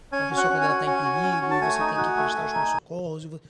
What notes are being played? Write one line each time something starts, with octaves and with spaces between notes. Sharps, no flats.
C#4 G#5
F#4
F#5
C#4
G#5
F#4
C#4 G#5
F#4
C#4
F#4
A5
A3 G#5
D#4
F#4
A3
A3
D#4